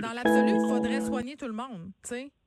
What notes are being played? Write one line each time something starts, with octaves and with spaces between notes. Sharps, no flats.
A3 E4 B4 G#5 G#6